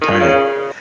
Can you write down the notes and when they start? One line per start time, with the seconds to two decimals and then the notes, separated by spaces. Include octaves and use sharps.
0.02 D#3
0.11 A#2
0.20 C#3